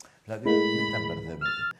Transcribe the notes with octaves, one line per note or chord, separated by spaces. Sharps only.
A2 G#3 A#3 B5
E6 F6 A6